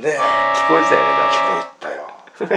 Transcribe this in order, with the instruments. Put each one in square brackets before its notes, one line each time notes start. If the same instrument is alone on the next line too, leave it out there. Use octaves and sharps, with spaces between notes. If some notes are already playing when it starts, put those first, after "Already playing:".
[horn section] C4 C#4 C#5 D5 E5 A#5